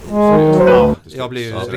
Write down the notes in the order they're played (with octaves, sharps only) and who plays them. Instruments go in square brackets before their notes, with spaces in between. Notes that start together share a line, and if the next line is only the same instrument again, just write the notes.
[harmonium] G#3
D#3
F#3
[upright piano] C5
[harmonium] D2 [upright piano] B4